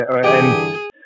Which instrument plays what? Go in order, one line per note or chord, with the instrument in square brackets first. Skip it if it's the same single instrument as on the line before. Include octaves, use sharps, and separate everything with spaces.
[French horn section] G2 D3 E3 [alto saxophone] G4 [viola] G#4